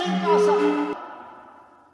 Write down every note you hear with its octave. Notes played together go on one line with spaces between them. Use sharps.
F#3
G#4
D4